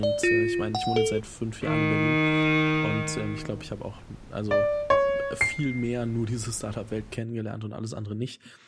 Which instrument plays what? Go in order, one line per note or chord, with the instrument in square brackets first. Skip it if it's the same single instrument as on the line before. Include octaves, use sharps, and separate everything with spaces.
[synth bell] D5
F4
F#5
A4
[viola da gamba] D#3 D#4
[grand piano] D5
C#5
C7